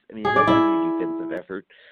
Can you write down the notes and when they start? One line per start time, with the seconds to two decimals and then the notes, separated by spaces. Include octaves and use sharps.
0.25 G#4
0.36 D5
0.47 E4